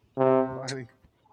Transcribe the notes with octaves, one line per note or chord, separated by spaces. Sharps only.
C3